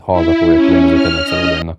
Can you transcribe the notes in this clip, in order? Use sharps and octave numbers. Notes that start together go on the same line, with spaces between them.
E4
C#4
F6
D#5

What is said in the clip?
hallgatója különböző kedvenc előadóimnak,